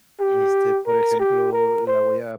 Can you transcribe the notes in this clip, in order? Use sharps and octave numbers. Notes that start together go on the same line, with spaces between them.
G4
A#4
G4
A#4
C5